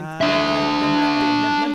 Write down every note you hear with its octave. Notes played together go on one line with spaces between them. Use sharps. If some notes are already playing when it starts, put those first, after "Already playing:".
D4 E5